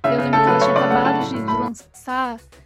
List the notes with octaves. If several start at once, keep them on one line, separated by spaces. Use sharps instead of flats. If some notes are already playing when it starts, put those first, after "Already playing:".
C#3 E5
C#3
A3 A4
F#3 B4
C#3 C#5
C#3 D5
A3 F#5
F#3 A5
A2
A2
A3 B5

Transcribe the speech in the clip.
Eu lembro que ela tinha acabado de, de lançar